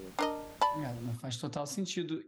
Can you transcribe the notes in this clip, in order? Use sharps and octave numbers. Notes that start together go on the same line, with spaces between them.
D4 A#4 D#5
D5 A5 B5